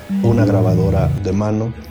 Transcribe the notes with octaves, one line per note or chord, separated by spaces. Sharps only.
G3
A2
D4
A2
E3
E2
C#3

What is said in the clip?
una grabadora de mano,